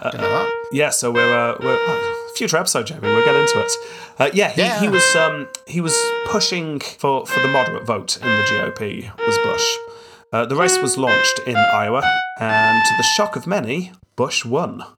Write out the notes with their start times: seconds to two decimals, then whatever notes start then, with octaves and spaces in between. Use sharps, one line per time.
0.20 A#4
1.15 C5
1.63 A#4
3.04 A#4
4.93 C5
5.88 A#4
7.30 C5
8.24 C5
9.20 A#4
10.61 F#4
11.08 C5
11.56 F5
12.03 F#5
12.50 A5